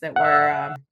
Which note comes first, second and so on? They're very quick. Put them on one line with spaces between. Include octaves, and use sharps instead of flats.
F#5 E5 E6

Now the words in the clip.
that were um,